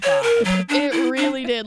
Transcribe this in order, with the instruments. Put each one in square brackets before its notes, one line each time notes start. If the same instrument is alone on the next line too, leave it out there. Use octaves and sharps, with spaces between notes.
[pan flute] C#5
A#4
F#3
D4
E4
D4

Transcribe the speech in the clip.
vibe. it really did.